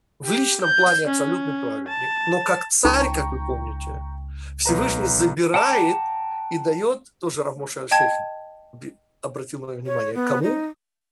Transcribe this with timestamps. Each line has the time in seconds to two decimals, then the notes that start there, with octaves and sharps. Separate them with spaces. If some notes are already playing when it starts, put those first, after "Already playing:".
0.25 G4
0.62 G6
1.08 C#4
1.89 A5
2.85 C#2 D#4 G5 A#5 C#6
4.66 B1 B4 A#5
5.54 F#5 G5 A5 A#5 D6
7.91 D#5 G5 A5 G#6
9.86 C#5
10.14 B3
10.43 D#4